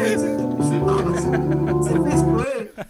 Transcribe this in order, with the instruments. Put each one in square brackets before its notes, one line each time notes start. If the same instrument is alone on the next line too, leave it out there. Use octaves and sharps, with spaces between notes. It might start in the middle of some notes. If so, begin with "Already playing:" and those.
Already playing: [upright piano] B2 A3 D4 A4 [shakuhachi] C5
[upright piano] D4
B2
D3
[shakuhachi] F4
[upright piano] D2 [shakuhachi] G4
[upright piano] F3 [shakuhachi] F4
[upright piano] D2 [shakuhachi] C4
[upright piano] D3 [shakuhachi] E4
[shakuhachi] E4
[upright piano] D2 [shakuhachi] F4
[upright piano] F3 [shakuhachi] E4
[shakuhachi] D4
[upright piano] D2 [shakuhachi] E4
[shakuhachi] E4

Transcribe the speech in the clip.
O que você fez me chutar? O que você fez com ele?